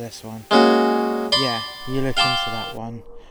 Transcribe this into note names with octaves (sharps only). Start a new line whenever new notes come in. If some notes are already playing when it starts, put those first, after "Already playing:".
G#3 A#3 C#4 F#4
D5 B5 C6 D6
F5 G5 A5 C6 D6